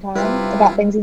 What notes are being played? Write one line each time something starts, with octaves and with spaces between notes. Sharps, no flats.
C3 G3 E4 F4 B4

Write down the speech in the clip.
Tom about things he's